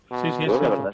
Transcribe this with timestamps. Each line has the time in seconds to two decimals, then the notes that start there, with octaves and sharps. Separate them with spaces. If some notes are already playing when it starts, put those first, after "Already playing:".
0.11 B2
0.47 C#3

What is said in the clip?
Sí, sí, Yo la verdad